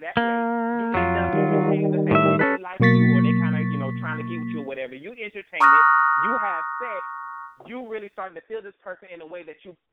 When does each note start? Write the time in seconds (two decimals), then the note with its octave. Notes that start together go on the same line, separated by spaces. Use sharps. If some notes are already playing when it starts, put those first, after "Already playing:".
0.17 A#3
0.94 F2 F#3 F4
1.33 D#3 G3
2.11 A2 E5
2.39 C#4 A4 B4
2.80 B2 F#3 A#3 C#6 A6 B6
5.60 A#5 C#6 D#6 F6 F#6 A#6